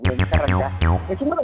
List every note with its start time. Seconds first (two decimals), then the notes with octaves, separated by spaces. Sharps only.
0.05 F#2
0.19 F#2
0.33 E2
0.48 F#2
0.81 E2
0.92 F#2